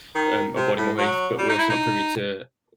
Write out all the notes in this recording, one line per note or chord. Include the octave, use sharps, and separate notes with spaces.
D#3
C3
A2
F#3
G3
D#4
E4
D#4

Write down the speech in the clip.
um, at Bodymoor Heath, but we're also not privy to